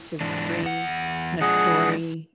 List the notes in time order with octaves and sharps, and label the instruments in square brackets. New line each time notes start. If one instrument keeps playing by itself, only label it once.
[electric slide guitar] G#2 E3 D4
E2 F#5
[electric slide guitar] F3 G#3 D4 [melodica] G#4 F#5